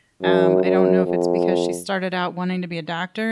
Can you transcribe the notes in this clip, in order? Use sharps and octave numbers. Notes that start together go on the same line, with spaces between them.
F#2
F#2
F2